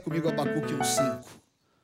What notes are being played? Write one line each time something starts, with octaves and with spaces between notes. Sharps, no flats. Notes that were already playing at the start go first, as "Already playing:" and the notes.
D3
A3
A3
B2
A3 F#5
B2 E5